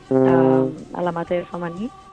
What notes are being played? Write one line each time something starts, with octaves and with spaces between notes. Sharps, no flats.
C3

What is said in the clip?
a, a l'amateur femení,